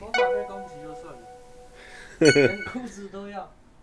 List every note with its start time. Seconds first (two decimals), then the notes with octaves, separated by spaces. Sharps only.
0.14 B4 F#5
2.25 F#6 C#7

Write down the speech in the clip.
头发被攻击就算了， 连裤子都要。